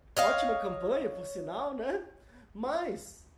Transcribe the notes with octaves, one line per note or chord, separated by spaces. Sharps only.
C#5 D#5 F5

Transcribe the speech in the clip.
ótima campanha, por sinal, né? Mas